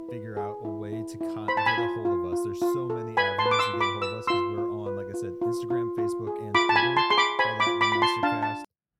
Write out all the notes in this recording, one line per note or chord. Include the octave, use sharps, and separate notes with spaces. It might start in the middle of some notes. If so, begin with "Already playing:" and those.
Already playing: E4
B4
G#4
E4
E4
E4
C5 B5
A5
G#5 B5
F4
F4
F4
F4
A4
B4 G#5 B5
A5 C6
B4
D6
C6 E6
F4
B5 D6
B4 E6
F4 C6 E6
F4
B4
F4
F4
F4
F4
G#4
F4 B5 D6
A5
G#5 B5
F4
A5 C6
G#4 C6
B5 D6
C5 G#5 B5
B5 D6
F4
B5 D6
F4 B5
A5 C6
D4 F5 A5
A5